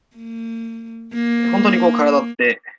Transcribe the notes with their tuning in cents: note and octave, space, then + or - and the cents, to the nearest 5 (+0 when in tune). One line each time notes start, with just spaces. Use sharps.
A#3 -40
A#3 +15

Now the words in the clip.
本当にこう体って